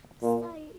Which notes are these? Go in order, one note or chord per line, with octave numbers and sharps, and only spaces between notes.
A#2